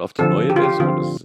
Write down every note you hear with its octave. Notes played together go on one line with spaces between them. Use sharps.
D3 F3 C4 A4
G4
F4
G4
D3 F3 C4 F4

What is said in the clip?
auf die neue Version das ist,